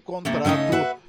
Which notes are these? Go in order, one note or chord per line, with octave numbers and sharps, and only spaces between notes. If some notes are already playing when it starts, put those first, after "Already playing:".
C3 A3 A#3
C#3 A3 C#4 D#4 D#5
F#4 B4 E5